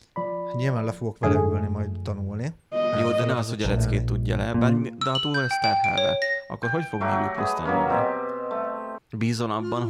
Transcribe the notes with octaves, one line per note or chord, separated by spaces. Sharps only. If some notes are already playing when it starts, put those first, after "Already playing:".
F3 D5 B5
F#2 D3 F3 A3 G#4
D#5
A#1
A#2
E6
F#7
G6
G5
G5
D7
C#5
A#6
G5
F#3 A3 F#4 G4
G#4 B4 D#5
F#3 A#3 C#4
B2 C4 G4
A3